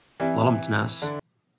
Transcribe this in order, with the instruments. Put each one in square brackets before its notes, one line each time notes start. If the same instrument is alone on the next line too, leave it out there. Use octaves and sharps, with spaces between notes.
[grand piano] E3 E4 [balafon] C4 G4 D5
[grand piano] D3 D4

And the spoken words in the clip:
ظلمت ناس.